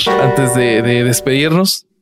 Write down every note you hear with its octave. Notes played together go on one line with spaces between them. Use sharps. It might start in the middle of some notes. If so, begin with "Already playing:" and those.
G3 F#4 A#4